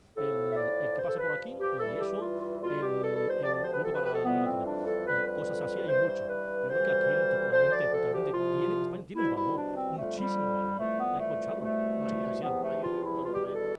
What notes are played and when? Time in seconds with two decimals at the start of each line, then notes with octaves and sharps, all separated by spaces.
0.16 A2 F3 A4
0.50 E5
0.57 D5
0.99 G2 F3 C5
1.09 A4
1.18 B4
1.60 G4
1.80 G2 E3 G3 A4
2.01 G4
2.21 F4
2.42 F4
2.61 E2 B2 G3 F4
2.82 G4
3.03 A4
3.16 A4
3.30 C5
3.43 D2 C3 F3 D5
3.53 D5
3.64 C5
3.74 B4
3.85 A4
3.95 B4
4.05 B4
4.15 A4
4.25 F2 E3 G3 B3
4.46 C4
4.67 D4
4.86 A4
5.07 F2 D3 G3 B4
5.27 B4
5.89 G2 E3 G3 C5
6.09 C5
6.29 B4
6.70 D2 C3 E3 G3 C5
7.52 D2 D3 F3 C5
7.72 D5
7.93 A4
8.13 G4
8.33 C2 C3 F3 F4
9.16 C2 B2 G3 E4
9.36 E4
9.56 D4
9.77 C4
9.97 F2 D3 G3 A3
10.18 G3
10.79 F2 E3 G3 A3
11.00 B3
11.20 A3
11.61 C2 B2 G3 A3
12.43 E2 C3 F3 B3
12.63 A3
12.84 F4
13.04 E4
13.24 E2 B2 G3 F4
13.34 G4
13.46 G4
13.55 A4